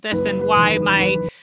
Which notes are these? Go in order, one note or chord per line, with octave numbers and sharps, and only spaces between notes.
F#1 B4
B4
E2 D#3
B4
F#1 B4